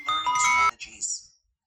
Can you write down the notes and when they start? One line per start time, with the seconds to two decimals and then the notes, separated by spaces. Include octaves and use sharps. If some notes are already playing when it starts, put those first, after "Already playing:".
Already playing: C7
0.09 D#6
0.26 B5
0.35 C7
0.44 E6 C#7